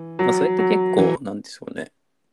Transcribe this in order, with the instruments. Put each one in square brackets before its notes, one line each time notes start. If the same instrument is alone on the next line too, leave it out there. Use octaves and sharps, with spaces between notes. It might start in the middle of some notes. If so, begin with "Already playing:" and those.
Already playing: [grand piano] E3
[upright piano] F#3
F#3
[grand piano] E3